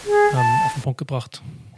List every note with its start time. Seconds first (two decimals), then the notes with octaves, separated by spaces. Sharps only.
0.06 G#4
0.36 A5